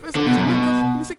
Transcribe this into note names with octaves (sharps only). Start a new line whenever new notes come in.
D3
B2
F#2
B2